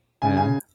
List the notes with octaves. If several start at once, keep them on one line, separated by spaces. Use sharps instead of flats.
C#3 G#5
C#3 G#5